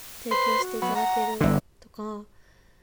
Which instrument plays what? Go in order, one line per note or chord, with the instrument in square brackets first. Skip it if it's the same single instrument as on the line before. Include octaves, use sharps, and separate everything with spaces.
[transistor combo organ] B4 C5 C6
[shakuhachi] F#4
[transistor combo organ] F#3 B3
[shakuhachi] F#5 [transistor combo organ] A#5
[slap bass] G1 D3 [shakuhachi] E4